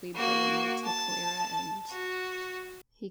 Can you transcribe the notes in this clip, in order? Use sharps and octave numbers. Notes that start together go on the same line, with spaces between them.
A#3 F#4
A5
F#4